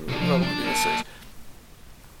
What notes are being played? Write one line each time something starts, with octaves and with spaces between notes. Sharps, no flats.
C3 D4
F3
D4
A#3 A5